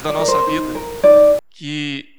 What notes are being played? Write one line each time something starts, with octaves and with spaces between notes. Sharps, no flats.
D5
A#4
C5
D#4
A#4
D#4 D5